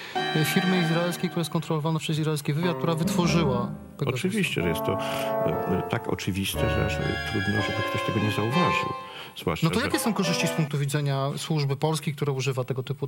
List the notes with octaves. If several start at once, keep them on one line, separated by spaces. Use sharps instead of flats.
D#3 A#3 F#4 G5
C3 A#5
F#3 G#3 C4
D#2 G3
C#3 A3
B1 F2 A#3 G#4 A4
D#2 D3 D#4 F#4 C#5
F5 G5 G#6
D4 F4 C5 C#5
C#3 G#5
F#3 G4 B4 C5 A5
C5 G#5 C6
G3 G#3 A#3
B3 D5
G#3 E4 A5